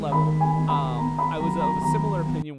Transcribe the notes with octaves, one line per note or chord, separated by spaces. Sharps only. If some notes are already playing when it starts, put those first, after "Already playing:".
Already playing: D#3 G#3
D#3 B5
G#5
D#3
B5
B3 A#5
B5
F#3 A#5
A#5
D#3 A#5
B3